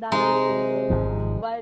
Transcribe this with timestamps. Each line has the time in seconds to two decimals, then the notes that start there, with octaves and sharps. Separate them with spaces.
0.12 C3 G#3 D#4
0.90 G#1 G#2 F3